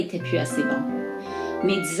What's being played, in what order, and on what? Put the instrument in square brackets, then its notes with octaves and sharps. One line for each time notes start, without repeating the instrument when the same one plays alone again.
[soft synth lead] B2 [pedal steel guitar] C5
[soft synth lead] B3 [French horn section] C4 E4 [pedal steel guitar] C5 E5
[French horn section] G2 [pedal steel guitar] G3 C4
[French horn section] E2 [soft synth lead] F4 [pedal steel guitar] G4
[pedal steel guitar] F5 [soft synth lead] C#7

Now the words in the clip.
était plus assez bon. Mes dix